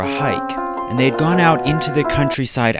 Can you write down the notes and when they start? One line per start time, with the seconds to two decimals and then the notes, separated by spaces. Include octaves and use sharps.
0.03 C#3
0.18 C4
0.57 F4
0.77 C6
0.97 A#2
1.14 F4
1.31 B2
1.66 F4
2.04 E4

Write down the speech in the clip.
a hike. And they had gone out into the countryside